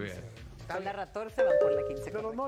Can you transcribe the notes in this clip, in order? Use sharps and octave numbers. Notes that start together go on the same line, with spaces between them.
C5
D5
G#4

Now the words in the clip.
bien. Está Con la bien. 14 van por la 15. Pero correcto.